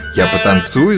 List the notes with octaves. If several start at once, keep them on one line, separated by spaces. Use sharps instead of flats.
A3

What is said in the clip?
я потанцую